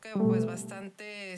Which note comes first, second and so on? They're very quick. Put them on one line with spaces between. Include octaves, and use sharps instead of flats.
G3 A3 B2